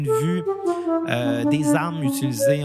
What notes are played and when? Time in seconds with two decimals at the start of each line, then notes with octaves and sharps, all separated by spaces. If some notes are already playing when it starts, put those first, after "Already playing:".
0.07 A4
0.46 G4
0.65 F4
0.84 E4
1.23 C#4
1.42 D4
1.62 D4
2.01 C#4
2.20 D4
2.39 C#5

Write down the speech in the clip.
de vue euh, des armes utilisées.